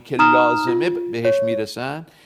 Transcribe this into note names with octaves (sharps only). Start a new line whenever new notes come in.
D#4 A#5 D#6 F6 E7
F4
C#5